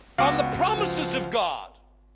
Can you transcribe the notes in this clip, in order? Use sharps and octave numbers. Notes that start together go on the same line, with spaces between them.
C#2 B3 F#4 F5 D6 D#6
F3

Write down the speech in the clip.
on the promises of God,